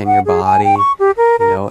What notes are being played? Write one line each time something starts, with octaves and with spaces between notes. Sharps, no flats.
F#5
G#4
G#5
G5
C#6
G4
A#4
A#4